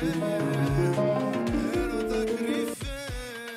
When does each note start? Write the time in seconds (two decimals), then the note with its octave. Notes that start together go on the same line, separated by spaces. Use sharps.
0.02 E3
0.21 G#3
0.40 C#3
0.59 C#3
0.78 F3
0.97 G#3
1.16 C4
1.34 A#2
1.53 D4
1.73 F4
1.92 A3
2.10 A3
2.30 A#3
2.48 D4